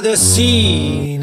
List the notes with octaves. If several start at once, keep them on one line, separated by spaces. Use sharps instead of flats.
F#2
D#2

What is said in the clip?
they're seen